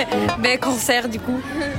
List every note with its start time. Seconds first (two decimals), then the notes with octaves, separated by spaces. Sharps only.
0.11 G#2 G#3 B3
0.29 F4
0.46 F#4
0.63 E4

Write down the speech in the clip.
ben, cancer, du coup.